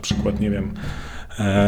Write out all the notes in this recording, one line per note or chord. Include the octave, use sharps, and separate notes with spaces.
C2 G#2 F3 G3